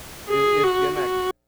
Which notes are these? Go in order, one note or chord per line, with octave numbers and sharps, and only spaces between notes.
G#4
F#4
F#4